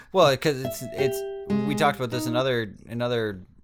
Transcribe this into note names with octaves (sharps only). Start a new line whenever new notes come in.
E5
G4
G#3
D#4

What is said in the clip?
well, because it's it's we talked about this in other in other